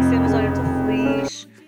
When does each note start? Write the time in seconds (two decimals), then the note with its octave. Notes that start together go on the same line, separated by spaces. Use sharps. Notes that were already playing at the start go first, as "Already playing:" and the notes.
Already playing: F1 F2
0.26 C#3
0.65 F1
1.05 C#4